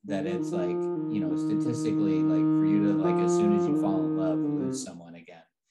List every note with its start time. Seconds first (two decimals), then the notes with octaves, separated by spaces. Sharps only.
0.08 D3
0.25 F3
0.38 D#3
0.51 F3
0.96 D#3
1.30 D#3
1.65 D#3
3.04 F3
3.68 D3
3.74 D#3
4.44 D3
4.60 C3